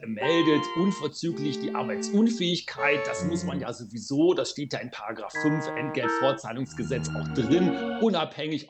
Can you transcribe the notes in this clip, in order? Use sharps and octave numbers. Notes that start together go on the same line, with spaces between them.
G4 A#4 G5 A#5 C6
F4
A3 G4
A4 C#5
F#2 F3
D#3 B5 G#6 B6
E4 A4 A#4 G6
D#2 F6
A#3 C#4 F#5